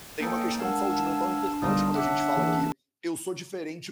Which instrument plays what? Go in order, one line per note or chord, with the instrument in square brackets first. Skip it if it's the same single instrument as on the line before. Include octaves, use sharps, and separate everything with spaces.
[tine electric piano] A#3 [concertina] C#4 D#4 A4 [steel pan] B4 [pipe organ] G5
[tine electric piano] G#3 A#4 F#5 [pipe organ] D4 A5 [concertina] F5 G#5 E6
[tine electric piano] A#1 G3 D#6 [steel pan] D3 B3 D#4 [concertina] F4 A#4
[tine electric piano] C#5 D6 [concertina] E5 F#5
[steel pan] E3 A#3 G#4